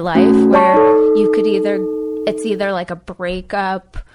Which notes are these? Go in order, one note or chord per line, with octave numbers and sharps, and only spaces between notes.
A3 C#4 F#4
C#5 D5 A5 C#6
D#4 A4